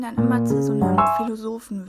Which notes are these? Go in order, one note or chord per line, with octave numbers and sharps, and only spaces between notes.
A#2
C#3
G2 F#3
E5 G#5 C6 C#6 E6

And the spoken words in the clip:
dann immer zu so einem Philosophen